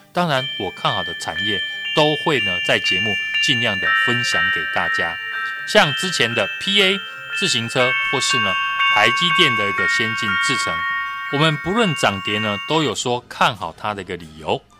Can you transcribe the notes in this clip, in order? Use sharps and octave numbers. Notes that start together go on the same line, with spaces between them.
A6 D7 G7
A6 D7 G7
A6 D7 G7
A6 D7 F7
A6 D7 F7
A6 D7 F7
A6 D7 F7
E6 G6 A#6
E6 G6 A#6
E6 G6 A#6
E6 G6 A#6
F6 A6 E7 G7
F6 A6 E7 G7
F6 A6 E7 G7
F6 A6 E7 G7
C#6 G6 C#7 F7
C#6 G6 C#7 F7
C#6 G6 C#7 F7
C#6 G6 C#7 F7
F6 A#6 C#7
F6 A#6 C#7
F6 A#6 C#7
F6 A#6 C#7
G6 A#6 C#7 F7
G6 A#6 C#7 F7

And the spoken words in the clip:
当然，我看好的产业都会呢，在节目尽量的分享给大家。像之前的 PA 自行车，或是呢台积电的一个先进制程，我们不论涨跌呢，都有说看好它的一个理由。